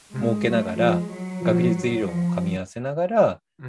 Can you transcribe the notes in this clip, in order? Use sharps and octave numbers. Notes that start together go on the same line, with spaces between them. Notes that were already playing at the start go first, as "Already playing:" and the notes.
G#3
F#3 A3
F3 G#3
F#3
F3
F3